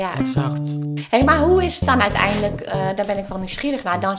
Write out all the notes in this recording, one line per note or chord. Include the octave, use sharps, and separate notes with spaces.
C4
D3
D#2
F2
E1
D3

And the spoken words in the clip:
Ja. Exact. Hé, maar hoe is het dan uiteindelijk, eh, daar ben ik wel nieuwsgierig naar, dan